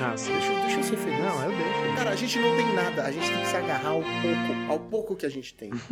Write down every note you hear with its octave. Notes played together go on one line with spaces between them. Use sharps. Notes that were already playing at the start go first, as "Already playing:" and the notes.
Already playing: A#2 A3 C4
G4
E3 G3 A#3
A4
D3 A3 C4 A#4
E3 A3 C4 A#4
A2 G3 C4 F4
G4
A#2 F3 A#3 F4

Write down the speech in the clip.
Ah, sim. Deixa, deixa eu ser feliz. Não, eu deixo. eu deixo. Cara, a gente não tem nada, a gente tem que se agarrar ao pouco, ao pouco que a gente tem.